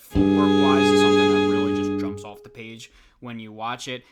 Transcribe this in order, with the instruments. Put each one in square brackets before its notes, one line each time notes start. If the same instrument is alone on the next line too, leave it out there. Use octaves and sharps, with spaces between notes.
[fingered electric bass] G2 [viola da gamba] G#4